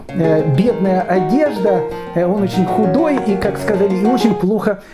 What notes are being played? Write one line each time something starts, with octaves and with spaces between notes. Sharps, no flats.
C#3
G#3 G#4
C4
G#3
D#3
G#3
G#3
D#4 F#4
D#4
D#4 G#4
A#4
D#4
A#4
F3
F3
C4
F#2
A#2
F#3 D#4
A#2 F#4
C#4
F#3 F#4
D#2
D#2
C#3
F#2
F3
A#3 F4
F3 F#4
G#3 G#4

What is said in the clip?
э, бедная одежда, э, он очень худой и, как сказали, и очень плохо